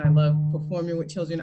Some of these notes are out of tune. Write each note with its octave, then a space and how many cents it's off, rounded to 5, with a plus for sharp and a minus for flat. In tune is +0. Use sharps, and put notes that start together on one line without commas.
D#3 -45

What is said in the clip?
I love performing with children.